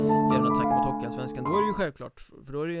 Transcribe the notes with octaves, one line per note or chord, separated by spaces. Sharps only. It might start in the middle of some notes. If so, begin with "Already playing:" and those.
Already playing: D3 A3 D4
A5
D6
B5
F5
G#5
C6
B5